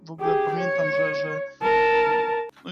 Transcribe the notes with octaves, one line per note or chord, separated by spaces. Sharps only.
G4 G#4
C#5
A#4 A5